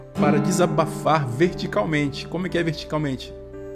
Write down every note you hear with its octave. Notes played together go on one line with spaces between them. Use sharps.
D3 G3 G#3 D#4